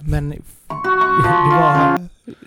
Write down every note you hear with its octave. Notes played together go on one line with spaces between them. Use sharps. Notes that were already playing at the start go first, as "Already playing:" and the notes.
C#6
F#4
C#6
F3
F4
C#3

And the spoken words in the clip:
Men det var...